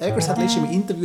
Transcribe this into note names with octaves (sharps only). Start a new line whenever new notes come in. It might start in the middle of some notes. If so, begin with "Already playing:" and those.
A2
E3
D3
A#3